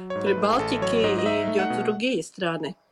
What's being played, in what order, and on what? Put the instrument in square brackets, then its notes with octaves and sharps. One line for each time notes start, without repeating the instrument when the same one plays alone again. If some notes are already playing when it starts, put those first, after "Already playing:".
Already playing: [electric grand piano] F#3
C#5
G#2
B4
A3
G#4
A1 A4
F#3 C#5
G#2 D#5
D#5
D#4 E5
A3
F#5
B2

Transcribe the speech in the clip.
Прибалтике и идет в другие страны.